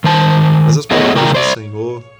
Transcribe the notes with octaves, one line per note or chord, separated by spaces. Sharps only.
D#3 C5 A5
A3 B3 G#4 C#5 D#5
A2 C#3 A#4 D5 G5 A#5
C5 D5